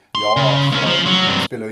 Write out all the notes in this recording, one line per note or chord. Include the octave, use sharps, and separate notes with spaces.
C6
C#3
D2 C#4
F3
F#3
G2 C3